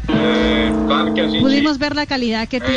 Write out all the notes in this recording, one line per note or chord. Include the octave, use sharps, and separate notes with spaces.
D#3 A3